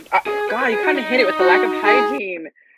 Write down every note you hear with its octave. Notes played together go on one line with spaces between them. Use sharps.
G#4
B4
B4
G#4
F#4
D#4
D#4
F#4
G#4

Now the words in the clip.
God, you kind of hit it with the lack of hygiene.